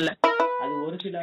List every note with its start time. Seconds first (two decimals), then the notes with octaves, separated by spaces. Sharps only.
0.24 E4 A#4
0.39 E4 B4